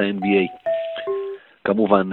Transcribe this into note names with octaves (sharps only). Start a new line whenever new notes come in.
F#5
E5
G4